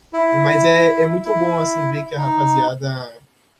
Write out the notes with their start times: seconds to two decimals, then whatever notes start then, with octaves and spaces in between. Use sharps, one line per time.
0.13 E4
1.26 E4
2.18 D#4